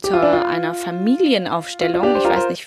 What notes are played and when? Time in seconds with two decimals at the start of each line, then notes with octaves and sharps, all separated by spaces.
0.04 G4
0.13 F4
0.22 D4
0.33 F4
1.81 F4
1.94 F4
2.03 D4 G4
2.15 C5
2.25 F4 A#4
2.36 C5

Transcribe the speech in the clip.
zu einer Familienaufstellung. Ich weiß nicht,